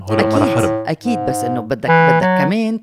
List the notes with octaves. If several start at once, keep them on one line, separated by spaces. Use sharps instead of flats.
A2
G#2
E3
F#3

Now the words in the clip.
ما هو لقمه مرة حرب. أكيد بس إنه بدك بدك كمان